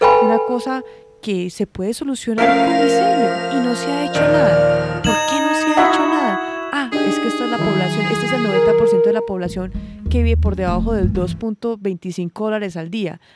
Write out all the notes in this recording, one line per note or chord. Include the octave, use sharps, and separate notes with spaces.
A4 B4 F5 G5 G#5 B5
F3 A3 C#4 A#4 F5 F6
D#1 D#3 D5
D#4 G#6 E7 F#7
E4 F#4 E5 F#5
D4 D#4 G4 G#4
D#3 F#3 E4
A#4
G1
G#3
D#2
C#4
F1
G2
E3